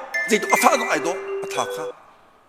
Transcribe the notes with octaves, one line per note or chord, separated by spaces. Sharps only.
E5 A6 C7
G4
C7
B6 D7
G4
G4
G4
B4